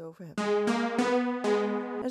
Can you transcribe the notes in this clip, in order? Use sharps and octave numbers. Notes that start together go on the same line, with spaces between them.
G#3
A#3
B3
G#3